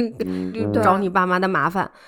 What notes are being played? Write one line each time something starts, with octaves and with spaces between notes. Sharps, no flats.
F#2
G#2